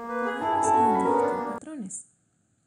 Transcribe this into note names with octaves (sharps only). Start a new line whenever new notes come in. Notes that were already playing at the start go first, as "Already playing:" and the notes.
Already playing: A#3
B4
G#4
E4 A5
E4 G#5
A4 A5
F#4
C#4
B5
B3 A#4 A#5
D4
A#3